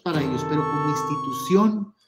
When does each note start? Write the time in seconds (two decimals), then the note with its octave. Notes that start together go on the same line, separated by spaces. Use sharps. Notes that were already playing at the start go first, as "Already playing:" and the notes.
0.13 F#2 C3 D#3 A4
0.56 C#6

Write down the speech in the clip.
para ellos, pero como institución,